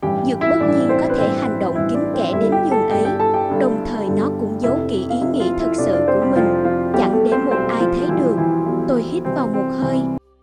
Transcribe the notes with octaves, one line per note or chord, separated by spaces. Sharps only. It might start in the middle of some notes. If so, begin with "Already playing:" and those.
A1 G2 E3 G4 G5
E4 E5
A1 G2 E3 D4 D5
C4 C5
B4
A1 G2 E3 C4 C5
A1 G2 E3 E4 E5
D4 D5
C4 C5
G1 G2 D3 G3 E4 E5
G4 G5
A4 A5
G1 G2 D3 G3 G4 G5
G4 G5
A4 A5
G4 G5
G1 G2 D3 G3
G1 G2 D3 G3
F1 F2 C3 E4 E5
F5
F1 F2 C3 E4 E5
F4 F5
E4 E5
F1 F2 C3 D4 D5
D4 D5
C4 C5
G3 G4
F1 F2 C3 F3 F4
F3 F4
B1 B2 G3 G4
A3 A4
C4 C5
B1 B2 G3 C4 C5
F3 F4
B1 B2 E3 G3 E4
E3 E4
B1 B2 G3
C2 C3 E3 C4
C4
C2 C3 E3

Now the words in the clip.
dược bất nhiên có thể hành động kín kẽ đến nhường ấy. Đồng thời nó cũng giấu kỹ ý nghĩ thật sự của mình, chẳng để một ai thấy được. Tôi hít vào một hơi.